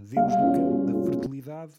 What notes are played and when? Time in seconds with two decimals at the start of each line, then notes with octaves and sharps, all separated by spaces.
0.16 G3 F5
0.41 C#4 F4
0.67 G3
0.92 C#4 F4